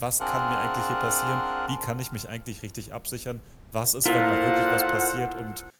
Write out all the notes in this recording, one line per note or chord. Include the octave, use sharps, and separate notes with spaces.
C4 D4 F4 G#4 A#4 F#5
A#2 E4 F4 A4 A#4 C5 F5 F#5